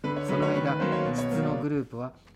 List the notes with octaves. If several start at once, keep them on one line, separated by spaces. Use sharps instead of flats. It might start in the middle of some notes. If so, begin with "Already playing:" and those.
D3 B4
C#5
F#3 A3 C#4 B4
C#5
D#3 B4
B4
F#3 A#3 C#4 C5
C#5
B2
C#5
F#3 A#3
D5